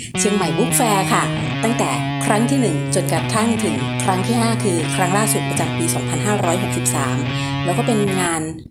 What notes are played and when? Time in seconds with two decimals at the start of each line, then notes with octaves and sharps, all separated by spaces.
0.15 F#3
0.42 E3
0.70 D#3
1.36 A2
1.44 B2
1.52 C#3
3.15 B2
3.36 G#2
3.56 A2
3.77 B2
4.79 C#3
5.55 A2
5.61 B2
6.43 B2
7.25 C#3
8.07 C#3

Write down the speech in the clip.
เชียงใหม่ Book Fair ค่ะ ตั้งแต่ ครั้งที่ 1 จนกระทั่งถึงครั้งที่ 5 คือครั้งล่าสุดประจำปี 2563 แล้วก็เป็นงาน